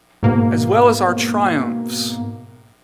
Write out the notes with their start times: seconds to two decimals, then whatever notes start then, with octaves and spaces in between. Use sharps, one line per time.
0.23 G#2 B2 A#3